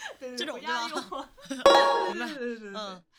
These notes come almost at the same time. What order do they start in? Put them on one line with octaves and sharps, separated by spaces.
C#5 A#4 G#5